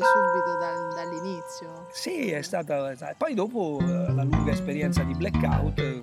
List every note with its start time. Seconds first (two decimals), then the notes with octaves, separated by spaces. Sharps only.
0.01 C5 A#5 B5 F6 G6
3.80 F3
4.08 C3
4.32 A1
4.53 F#3
4.83 F3
4.96 E2
5.34 D#2
5.52 G1
5.78 D3